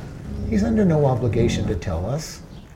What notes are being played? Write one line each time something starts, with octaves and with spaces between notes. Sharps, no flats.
G1 C#2
D3
F1 F#2